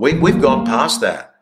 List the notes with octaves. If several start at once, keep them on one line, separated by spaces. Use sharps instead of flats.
E3
F#3
A#3
G3
A#3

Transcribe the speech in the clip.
We, we've gone past that.